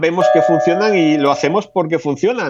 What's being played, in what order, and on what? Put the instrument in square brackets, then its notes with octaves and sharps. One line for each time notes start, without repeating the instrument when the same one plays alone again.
[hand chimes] D5 D#5 F#5